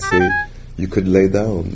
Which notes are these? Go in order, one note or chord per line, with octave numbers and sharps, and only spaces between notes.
G4
A4
G5
G#5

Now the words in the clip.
say, you could lay down.